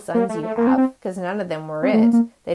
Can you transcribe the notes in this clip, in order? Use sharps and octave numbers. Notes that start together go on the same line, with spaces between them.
A#3
A3
A3
A#3
C4
C4
C4
A3
A#3
A#3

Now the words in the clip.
sons you have? Because none of them were it. They